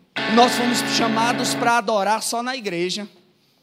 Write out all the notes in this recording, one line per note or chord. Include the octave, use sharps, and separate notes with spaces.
C#3 A3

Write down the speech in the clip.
nós fomos chamados para adorar só na igreja.